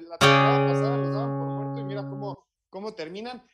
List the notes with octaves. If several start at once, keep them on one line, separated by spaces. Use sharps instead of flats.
C#3 C#4 G#4 D5 G5